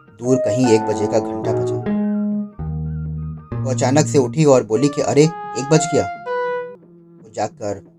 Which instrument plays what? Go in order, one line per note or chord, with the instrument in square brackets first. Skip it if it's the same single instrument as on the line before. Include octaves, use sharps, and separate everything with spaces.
[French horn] D#5
[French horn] A2 [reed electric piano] C4 F#5 A5
[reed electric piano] A#2 D#4 G#4 [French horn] F#4
[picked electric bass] G#3
D#2
A#2
[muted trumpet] D5
G#4
F5
B4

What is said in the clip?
दूर कहीं एक बजे का घंटा बजा वो अचानक से उठी और बोली कि, अरे, एक बज गया। वो जाकर,